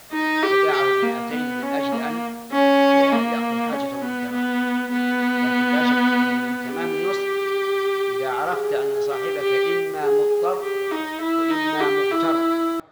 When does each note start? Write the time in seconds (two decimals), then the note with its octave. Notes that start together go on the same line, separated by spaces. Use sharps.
0.12 D#4
0.43 G4
0.72 G4
1.02 A#3
1.32 B3
1.62 C#4
1.92 A#3
2.52 C#4
3.12 A#3
3.72 C#4
4.01 B3
4.32 B3
4.92 B3
6.71 G4
8.51 G#4
9.11 G4
9.41 G4
10.01 G#4
10.61 G4
10.91 D#4
11.21 E4
11.50 D#4
11.80 G4
12.11 E4